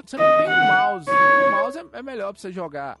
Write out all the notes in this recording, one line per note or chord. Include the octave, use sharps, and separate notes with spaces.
D#5
F#5
C#5